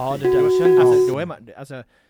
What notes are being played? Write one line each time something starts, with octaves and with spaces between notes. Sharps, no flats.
F#4
F#4